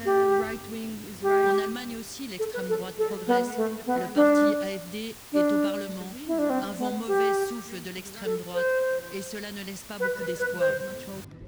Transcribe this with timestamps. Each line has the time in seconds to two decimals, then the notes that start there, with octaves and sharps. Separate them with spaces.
0.05 G4
1.23 G4
2.39 A4
2.54 B4
2.69 A4
2.99 A4
3.28 B3
3.57 A3
3.86 B3
4.16 D4
5.32 D4
6.27 E4
6.38 D4
6.50 C4
6.79 B3
7.08 G4
8.25 A4
8.54 C5
10.00 B4
10.19 B4
10.40 B4
10.59 C5